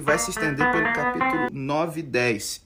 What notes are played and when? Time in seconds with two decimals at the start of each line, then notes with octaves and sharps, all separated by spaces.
0.08 A3
0.13 A#3
0.37 A3
0.61 B3
0.74 A3
0.85 A#3
0.97 B3
1.21 C4
1.33 B3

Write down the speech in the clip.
vai se estender pelo capítulo 9 e 10.